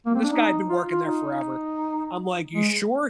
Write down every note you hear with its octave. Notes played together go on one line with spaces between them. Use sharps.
A#3
C4
D4
D#4
F4
F4
D#4
G#3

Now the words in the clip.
And this guy had been working there forever. I'm like, you sure?